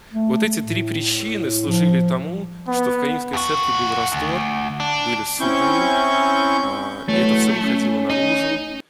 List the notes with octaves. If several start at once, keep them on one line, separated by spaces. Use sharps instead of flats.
A3
A2
F3
B3
F2 F#4
D2
D4
C4 C#4 E4 C#6 G6
E3 F#3 A3 C#5
C#4
D#4 D#5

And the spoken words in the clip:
вот эти три причины служили тому, что в Каримской церкви был раздор, были суды, а, и это все выходило наружу,